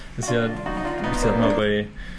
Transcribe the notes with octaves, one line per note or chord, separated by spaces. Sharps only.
F#4
D4 F4
D#4 F#4
D#4
D4 F4
B3 D#4
A#3 D4
A#3 D4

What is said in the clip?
Ist ja, ich sag mal, bei